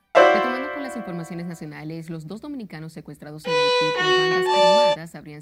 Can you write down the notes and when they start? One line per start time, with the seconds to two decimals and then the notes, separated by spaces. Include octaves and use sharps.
0.15 E4 F#4 C5 D5 E5 F5
3.46 B4
3.96 F#4
4.47 D5 A5